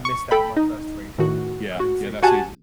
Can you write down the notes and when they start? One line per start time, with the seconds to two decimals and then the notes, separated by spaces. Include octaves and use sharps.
0.05 C#6
0.31 A4 G5 B5
0.56 D#4
1.18 A2 D#3 F#4
1.80 F#4
2.22 F#4 G4 F#5 G#5 A5